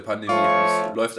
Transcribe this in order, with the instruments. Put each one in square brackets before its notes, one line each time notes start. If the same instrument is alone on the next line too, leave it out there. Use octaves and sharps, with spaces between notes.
[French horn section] F3 A3 C#5 [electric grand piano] F4 [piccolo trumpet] C#6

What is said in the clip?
Pandemie und es läuft